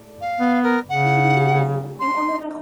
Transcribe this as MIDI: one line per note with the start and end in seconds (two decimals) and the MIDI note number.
0.21 0.59 77
0.40 0.77 59
0.63 0.79 70
0.89 1.97 49
0.89 1.63 78
2.00 2.36 84